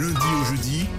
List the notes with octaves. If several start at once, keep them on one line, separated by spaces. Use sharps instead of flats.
D#6
C4 D#4 A4 D6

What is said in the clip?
lundi au jeudi